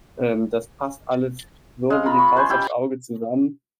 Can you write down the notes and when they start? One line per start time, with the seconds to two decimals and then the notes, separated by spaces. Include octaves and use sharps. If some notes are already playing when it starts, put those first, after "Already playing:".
1.90 G#3 F5
2.06 F4 A#5 B5
2.19 C#6
2.37 B4 C5 G#5
2.49 C#4 E4 G4 G5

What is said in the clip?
Ähm, das passt alles so wie die Faust aufs Auge zusammen.